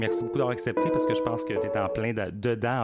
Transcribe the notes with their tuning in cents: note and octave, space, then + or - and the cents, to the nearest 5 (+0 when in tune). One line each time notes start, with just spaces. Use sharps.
F4 +0 A4 +0
D#4 +25 B4 +0
A4 +0 C#5 +25